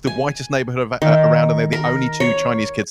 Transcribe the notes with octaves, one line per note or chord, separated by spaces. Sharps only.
G#5
D#3
A#4
C#5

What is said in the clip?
the whitest neighborhood of, uh, around, and they're the only two Chinese kids